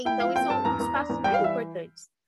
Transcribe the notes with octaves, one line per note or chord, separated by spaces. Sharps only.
E4 G5
F3 F5
C4 G5
G2 A5
E2 A#5
E2
D4
E2
G3 G5
F5
E3
E5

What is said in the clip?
Então, isso é um, um dos passos mais importantes.